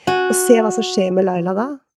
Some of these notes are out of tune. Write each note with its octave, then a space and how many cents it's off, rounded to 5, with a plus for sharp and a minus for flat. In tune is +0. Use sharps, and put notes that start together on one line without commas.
F#4 -10 G#5 +0